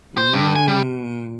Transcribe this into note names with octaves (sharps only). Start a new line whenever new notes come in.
C5
G2
G#5
G3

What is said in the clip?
Mm.